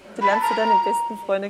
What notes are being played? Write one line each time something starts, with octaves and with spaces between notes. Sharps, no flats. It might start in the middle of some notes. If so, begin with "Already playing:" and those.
B5
A5
A#5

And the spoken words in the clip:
Du lernst du deine besten Freunde